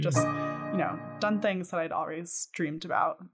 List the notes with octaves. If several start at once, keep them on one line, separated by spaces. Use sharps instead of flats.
A#1 D3 D#5 D6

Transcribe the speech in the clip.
just, you know, done things that I'd always dreamed about.